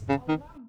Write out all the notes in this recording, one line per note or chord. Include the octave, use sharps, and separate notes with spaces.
C#3
D#3